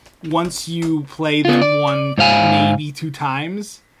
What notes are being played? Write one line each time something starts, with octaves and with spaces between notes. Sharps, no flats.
B3 F4
D5
G#2 C5 F5 G#5